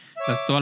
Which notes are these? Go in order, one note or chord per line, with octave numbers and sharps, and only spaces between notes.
C#5 E5 D6